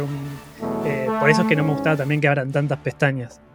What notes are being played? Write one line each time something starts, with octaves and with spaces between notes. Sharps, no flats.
E2 B2 F#3 A3
A3
G#2 E3 C#4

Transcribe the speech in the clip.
Un, eh, por eso es que no me gustaba también que abran tantas pestañas.